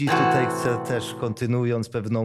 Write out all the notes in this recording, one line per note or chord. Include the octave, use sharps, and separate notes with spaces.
A2 C3 E3 F#4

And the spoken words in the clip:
i tutaj chcę też, kontynuując pewną